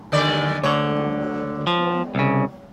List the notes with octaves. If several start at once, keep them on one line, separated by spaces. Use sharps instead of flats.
D#2 D3 D5
D2 D3 C#5
F3
C2 C#3